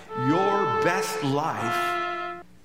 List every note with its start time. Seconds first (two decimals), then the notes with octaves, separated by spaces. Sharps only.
0.12 A4
1.58 F4 E5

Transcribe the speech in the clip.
Your Best Life